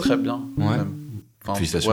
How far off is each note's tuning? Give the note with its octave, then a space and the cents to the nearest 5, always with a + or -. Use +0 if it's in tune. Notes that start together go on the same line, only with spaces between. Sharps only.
C#4 -30
D3 +20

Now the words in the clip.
très bien. Ouais. même. Enfin, Félicitations.